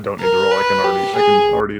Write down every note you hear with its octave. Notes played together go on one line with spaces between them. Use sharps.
A#4
B4
G4
G#4